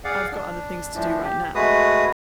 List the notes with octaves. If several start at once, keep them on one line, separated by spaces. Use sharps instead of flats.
G#4 D5 F5 F#5
D4
A2 E3 F3 D4
G4
G#3 A3 F#4 G#4 B4 D#6